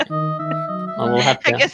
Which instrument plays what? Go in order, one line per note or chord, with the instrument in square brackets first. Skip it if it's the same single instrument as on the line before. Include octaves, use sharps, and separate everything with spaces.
[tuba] D#3 [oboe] D#5
[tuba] D#3 [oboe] E5
[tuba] F#3 [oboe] D#5
[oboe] E5
[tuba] G#3
[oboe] F#5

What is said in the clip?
well, we'll have to,